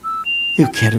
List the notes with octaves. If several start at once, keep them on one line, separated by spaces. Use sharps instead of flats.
E6
F7
G5
G#6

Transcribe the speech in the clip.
eu quero